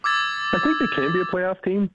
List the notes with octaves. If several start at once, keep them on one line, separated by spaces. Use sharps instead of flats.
D6 E6 G#6 A6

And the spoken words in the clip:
I think they can be a playoff team.